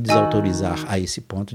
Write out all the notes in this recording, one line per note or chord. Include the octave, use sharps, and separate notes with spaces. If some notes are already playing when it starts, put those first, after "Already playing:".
D#3 F#4 D#5 G#5 E6